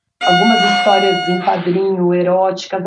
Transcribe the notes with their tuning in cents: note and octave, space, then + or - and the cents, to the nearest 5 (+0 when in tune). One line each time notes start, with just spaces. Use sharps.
F#5 -45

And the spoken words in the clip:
algumas histórias em quadrinho eróticas.